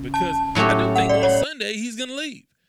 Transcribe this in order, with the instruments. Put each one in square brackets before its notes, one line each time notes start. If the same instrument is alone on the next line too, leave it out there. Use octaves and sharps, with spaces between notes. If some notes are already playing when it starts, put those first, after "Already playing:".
Already playing: [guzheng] C#3
[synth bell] A5
[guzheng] A2 F#3 A3 C#4 G4
[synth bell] F#5
D5
C#5